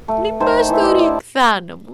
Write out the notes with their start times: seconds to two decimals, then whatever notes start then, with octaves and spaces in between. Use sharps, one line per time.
0.08 A3
0.40 D#3 A3 C5 A5
0.69 E3 E5
0.81 E4 G4 D5 D#5
0.98 E4 D5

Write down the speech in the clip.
Μην πας στο ριγκ θάνο μου.